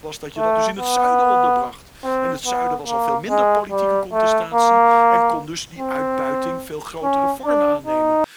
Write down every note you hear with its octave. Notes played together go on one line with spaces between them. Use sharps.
A3
B3
C4
B3
A#3
G#3
G3
A3
A#3
C4
C#4
D4
D#4